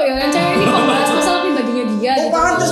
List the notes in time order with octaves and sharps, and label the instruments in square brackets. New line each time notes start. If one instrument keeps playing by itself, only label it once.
[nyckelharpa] D4 C5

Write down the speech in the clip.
ya yang cewek ini kok bahas masalah pribadinya dia Oh, gitu pantas